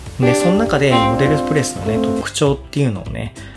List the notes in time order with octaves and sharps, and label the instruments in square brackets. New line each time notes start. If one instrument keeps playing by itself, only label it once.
[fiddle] D4 [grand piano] G4
[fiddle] C4 [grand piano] F4
[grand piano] C4
D4
F4
A3
C4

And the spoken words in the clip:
で、その中でモデルプレスのね、特徴っていうのをね、